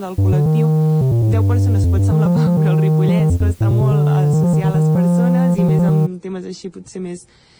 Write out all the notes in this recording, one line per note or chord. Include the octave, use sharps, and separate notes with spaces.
G2
D3
D#3
C3
A#2
A2
G2
F2
G2
D#3
F3
D#3
F3
D#3
F3
D#3
F2
F2
A2
A#2
C3
D3
D#3
F3
D#3
D#3
D#3
F3
F3
D#3
F3
D#3